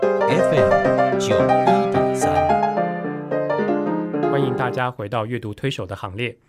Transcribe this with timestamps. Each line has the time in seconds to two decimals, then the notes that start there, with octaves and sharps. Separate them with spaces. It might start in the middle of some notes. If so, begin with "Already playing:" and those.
0.02 G3 G#4 C5
0.21 A#4 D5
0.30 C3
0.39 C5 D#5
0.57 G3 C5 D#5
0.71 D5 F5
0.84 C3 C5 D#5
0.98 D5 F5
1.12 G3
1.30 C5 D#5
1.39 C3
1.49 D#5 G5
1.67 G3 F5 G#5
1.94 C3 D#5 G5
2.21 D3 D#5 G5
2.35 D#5 G5
2.49 G#3 F5 G#5
2.63 F5 G#5
2.77 F3 D5 F5
3.04 D3
3.31 D3 C5 D#5
3.50 A#4 D5
3.58 G#3
3.68 D4 F4
3.86 F3 D#4
4.14 D3
4.23 F4 G#4
4.41 G3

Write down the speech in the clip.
FM 九一点三。欢迎大家回到阅读推手的行列。